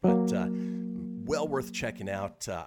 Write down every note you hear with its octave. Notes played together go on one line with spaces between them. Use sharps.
F#3 A#3